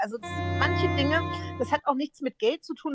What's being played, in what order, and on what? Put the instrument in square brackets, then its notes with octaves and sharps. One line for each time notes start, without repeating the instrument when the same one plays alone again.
[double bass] F#2 D#3 [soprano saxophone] F4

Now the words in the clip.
Also das sind manche Dinge, das hat auch nichts mit Geld zu tun.